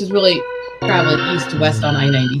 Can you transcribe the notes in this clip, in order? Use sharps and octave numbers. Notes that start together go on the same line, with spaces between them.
B4
C3 F4 A#4 C#5 F#5 F6
C4 A#5 E6 F6 G6 A6
A2
F#6 G6